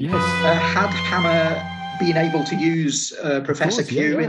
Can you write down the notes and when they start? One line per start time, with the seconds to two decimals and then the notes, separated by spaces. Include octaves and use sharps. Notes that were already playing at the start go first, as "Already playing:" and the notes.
0.12 F#2 F3 B4 D#6
0.84 C6
1.53 G5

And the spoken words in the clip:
Yes. Uh, had Hammer been able to use uh, Professor course, Q yeah, yeah.